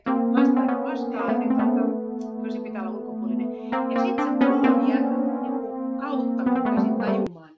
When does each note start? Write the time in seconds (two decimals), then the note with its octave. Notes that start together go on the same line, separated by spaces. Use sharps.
0.06 A#3 C4
0.37 B3 C#4
0.57 C4
0.68 B3 C#4
1.19 A#3
1.28 A3 B3
1.50 C4
1.59 A3 B3
3.72 A#3 C4
3.96 A#3 C4
4.18 C4 D4
4.41 B3 C#4
4.64 A#3 C4
6.46 B3
6.56 C4
6.65 A3 B3
6.77 G3 A3
7.00 A#3
7.07 G3 A3